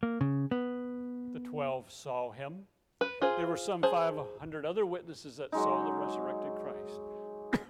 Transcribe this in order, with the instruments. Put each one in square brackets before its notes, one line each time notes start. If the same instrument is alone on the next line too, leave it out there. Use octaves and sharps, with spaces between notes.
[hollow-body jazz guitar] A#3
C#3
B3
[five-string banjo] B4
F4 G#4 C5
G#4 C5 A5
[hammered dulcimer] F#3 G#3 D#4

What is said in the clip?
The twelve saw him there were some 500 other witnesses that saw the resurrected Christ.